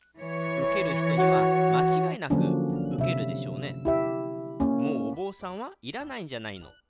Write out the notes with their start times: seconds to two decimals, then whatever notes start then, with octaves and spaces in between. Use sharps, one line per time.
0.19 E3 C#5
1.18 F#4
2.30 D3 F3 F#3 A#3 C#4 D4
2.99 C3 E5
3.85 E4 G4 E5
4.60 A#3 C#4